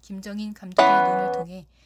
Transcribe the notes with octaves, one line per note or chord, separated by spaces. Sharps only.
E3 B3 C#4 B4 F#5